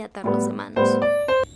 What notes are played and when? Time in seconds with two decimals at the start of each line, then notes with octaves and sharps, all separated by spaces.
0.24 A2 G3 B3
0.76 A2 G3 B3 C5
1.02 D5
1.28 C5